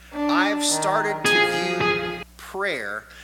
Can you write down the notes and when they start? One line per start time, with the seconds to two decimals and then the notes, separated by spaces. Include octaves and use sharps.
0.13 D4
0.70 D#3
1.25 F3 G#4
1.81 G#4